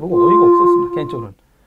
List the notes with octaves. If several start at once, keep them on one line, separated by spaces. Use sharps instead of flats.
F4